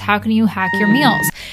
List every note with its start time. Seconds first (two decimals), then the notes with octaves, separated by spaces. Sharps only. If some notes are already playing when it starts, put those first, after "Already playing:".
Already playing: G2
0.59 A#5
0.73 G3
0.81 F3
0.90 D#3
0.99 D3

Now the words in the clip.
How can you hack your meals?